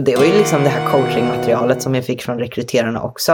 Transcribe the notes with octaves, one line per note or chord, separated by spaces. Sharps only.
D#3 A#3 F4 F#5
B2